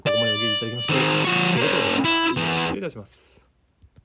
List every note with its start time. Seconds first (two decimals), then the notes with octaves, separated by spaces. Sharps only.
0.07 D5
0.89 D#3 C4
1.25 F3 C#5
1.57 A#3 C#4
2.04 E4
2.37 E2